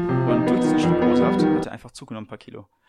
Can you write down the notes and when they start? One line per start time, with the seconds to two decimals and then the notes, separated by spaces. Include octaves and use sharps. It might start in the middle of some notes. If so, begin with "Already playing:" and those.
Already playing: F3
0.09 C3
0.28 D#4
0.47 B3
0.64 D#3
0.83 F2
1.02 B3
1.20 G3
1.39 D#3